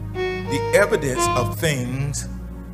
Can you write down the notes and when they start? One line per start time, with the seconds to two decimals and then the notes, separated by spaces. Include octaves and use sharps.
0.15 F#4
0.47 A#4
1.16 F4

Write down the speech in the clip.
the evidence of things